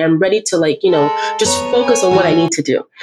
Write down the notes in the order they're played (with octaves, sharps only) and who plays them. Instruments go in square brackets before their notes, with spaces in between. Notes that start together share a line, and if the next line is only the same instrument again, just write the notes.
[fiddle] G#3 A4
[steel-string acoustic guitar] B3 A#5 [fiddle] C#5
[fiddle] C#5 G#5
[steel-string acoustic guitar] F4 F#4 A4